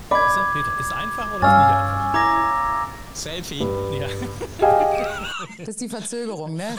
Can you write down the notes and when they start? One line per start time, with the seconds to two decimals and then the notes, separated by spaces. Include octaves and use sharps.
0.11 D5 B5 D6 G#6
1.42 G2 G3 C#4 F5 E6 A6
2.14 E4 A#5 D6 G#6 A#6
3.60 G2
4.62 G4 G#4 D#5 F5 G5 G#5